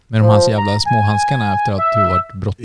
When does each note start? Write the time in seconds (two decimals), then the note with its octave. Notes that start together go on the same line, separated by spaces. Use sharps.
0.21 F3
0.58 A#5
0.86 G#5
1.79 E5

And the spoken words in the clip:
Med de här jävla små handskarna efter att du varit brottad?